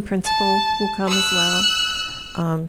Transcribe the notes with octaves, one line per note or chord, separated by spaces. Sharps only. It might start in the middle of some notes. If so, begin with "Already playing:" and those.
A5
E6 F#6